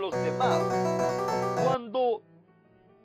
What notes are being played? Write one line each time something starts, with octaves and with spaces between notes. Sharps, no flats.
B2 F#3
B2 F#3
E4
G4
B2 F#3 F#4
E4
B2 F#3 E4
F#4
G4
B2 F#3 A4
G4
C#3 E3 F#4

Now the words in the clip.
los demás. Cuando